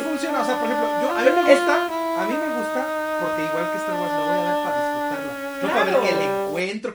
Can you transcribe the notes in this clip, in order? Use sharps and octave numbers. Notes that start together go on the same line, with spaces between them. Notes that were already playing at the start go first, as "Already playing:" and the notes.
Already playing: C#4
D4
F4
E4
D#4
D4
D4
C#4
G3